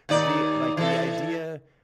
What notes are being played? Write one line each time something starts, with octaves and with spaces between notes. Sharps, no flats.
D#2 D#4 D5
E3 A4